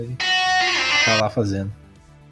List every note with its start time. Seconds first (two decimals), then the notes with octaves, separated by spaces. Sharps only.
0.21 F#4
0.61 F4
0.67 F#4
0.78 C4
0.90 D4
1.01 D#4